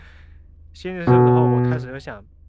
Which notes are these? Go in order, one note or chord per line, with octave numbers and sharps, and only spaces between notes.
B2